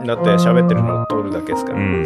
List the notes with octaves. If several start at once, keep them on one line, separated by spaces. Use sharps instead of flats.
F3
A#2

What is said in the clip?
だって喋ってるの撮るだけですから、うん。